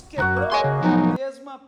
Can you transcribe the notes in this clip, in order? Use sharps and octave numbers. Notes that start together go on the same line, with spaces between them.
C#2 F#2 F#4 F#5 A#5
A#3
G#4 C#5 D#5 G#5 C6
C#3
A2 F3 F#3 B3 D#4